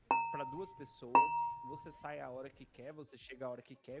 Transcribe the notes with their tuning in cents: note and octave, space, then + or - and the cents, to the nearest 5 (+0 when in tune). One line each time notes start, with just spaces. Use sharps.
A#5 -15
A#5 +20